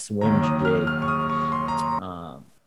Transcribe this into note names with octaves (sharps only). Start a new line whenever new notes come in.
D#2 D#3 F#3 A#5
D#6
F6
F6
C#6
D#6
C#6
C6
A#5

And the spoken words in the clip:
swim jig. Um,